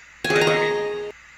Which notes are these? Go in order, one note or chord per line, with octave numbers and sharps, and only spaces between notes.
G#5
G#4
D#5
A#5
D#5